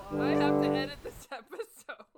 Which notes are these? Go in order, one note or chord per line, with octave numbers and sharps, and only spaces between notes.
G2 D3